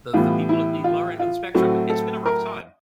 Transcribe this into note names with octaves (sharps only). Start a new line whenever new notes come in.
A2 E3 G3 B3 F4
E4
F4
F4
A2 F#3 A3 C4 F#4
A4
A#4